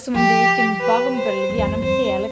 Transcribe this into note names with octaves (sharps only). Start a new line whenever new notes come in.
F3 G4
B4
C5
F2
E2
F2
G2
F2 C5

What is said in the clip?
som om det gikk en varm bølge gjennom hele